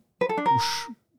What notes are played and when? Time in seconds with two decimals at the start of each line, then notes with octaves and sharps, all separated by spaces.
0.21 B4
0.29 A4
0.37 D4
0.46 A#4